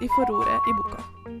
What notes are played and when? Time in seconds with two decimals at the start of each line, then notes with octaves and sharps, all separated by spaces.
0.10 B5
0.21 F#5
0.32 C#6